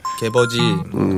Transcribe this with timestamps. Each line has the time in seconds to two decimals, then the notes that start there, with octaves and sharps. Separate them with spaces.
0.05 C6
0.38 F6
0.59 E3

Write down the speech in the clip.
개버지.